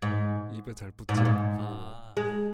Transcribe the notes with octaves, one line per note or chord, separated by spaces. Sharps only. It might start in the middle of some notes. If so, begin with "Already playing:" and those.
G#2
G#2
A#2
G#2
G#3